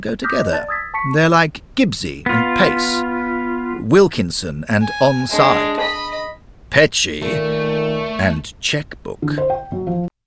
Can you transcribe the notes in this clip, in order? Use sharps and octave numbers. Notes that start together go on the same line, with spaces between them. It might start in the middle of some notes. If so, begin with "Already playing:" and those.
D6 D#6 F6 G6 A#6 B6
D#5
D5 A5 A6
D#6 E6 G#6 A6 B6
A5 C#6 B6 C#7
B3 F4
G#5
G#3 D4
D#5 B5
A#2 D#3 A3
D3
C5
G5
F#3
F3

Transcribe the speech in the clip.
go together. They're like Gibbsy and Pace, Wilkinson and Onside, Petchey and Checkbook.